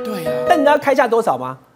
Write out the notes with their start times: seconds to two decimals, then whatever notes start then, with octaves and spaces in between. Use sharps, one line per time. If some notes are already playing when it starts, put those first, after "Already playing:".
Already playing: B3 D#6
0.26 B3 D#5
0.47 D#5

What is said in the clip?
对呀、但你知道开价多少吗？